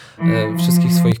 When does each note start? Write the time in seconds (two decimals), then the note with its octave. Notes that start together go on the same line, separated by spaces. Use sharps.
0.18 E3
0.52 F3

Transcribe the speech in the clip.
e, wszystkich swoich